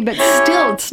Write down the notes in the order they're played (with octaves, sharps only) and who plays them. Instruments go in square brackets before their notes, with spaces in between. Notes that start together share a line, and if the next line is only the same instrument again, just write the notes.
[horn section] C#4 E4 G4 C#5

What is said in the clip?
but still, it's